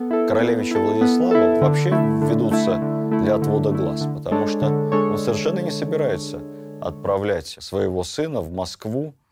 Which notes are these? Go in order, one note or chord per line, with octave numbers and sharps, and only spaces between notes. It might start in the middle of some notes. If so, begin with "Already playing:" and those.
Already playing: B3 A4
E4 A4
B3
E4 A4
B3
E4 A4
D3
A3 E4
D3
A3 E4
D3
A3 E4
D3
A3 E4
D3
G#3 D4 A4 C#5
D3
G#3 D4 A4 C#5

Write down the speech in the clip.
королевича Владислава вообще ведутся для отвода глаз, потому что он совершенно не собирается отправлять своего сына в Москву